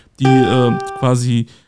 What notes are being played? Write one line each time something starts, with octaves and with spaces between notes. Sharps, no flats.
G4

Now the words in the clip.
die äh, quasi